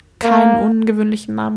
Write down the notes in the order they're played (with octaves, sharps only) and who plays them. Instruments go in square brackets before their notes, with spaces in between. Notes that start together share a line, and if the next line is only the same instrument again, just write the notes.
[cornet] A#3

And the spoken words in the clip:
keinen ungewöhnlichen Namen.